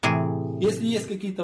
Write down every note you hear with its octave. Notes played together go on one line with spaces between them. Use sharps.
A2 C3 E3 G#4